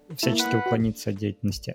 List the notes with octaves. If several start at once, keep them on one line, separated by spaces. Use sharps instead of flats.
A3 A#3 E4
B4 F#5
F#4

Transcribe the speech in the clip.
всячески уклониться от деятельности.